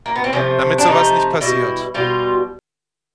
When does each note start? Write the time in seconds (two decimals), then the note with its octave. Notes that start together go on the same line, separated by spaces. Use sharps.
0.06 A#3
0.16 B3
0.24 C4
0.33 C3 F3 A3 C#4
0.78 D4
0.87 C3 F3 A3 D#4
1.40 B2 G3 E4
1.94 B2 G3 F4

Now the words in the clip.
damit sowas nicht passiert.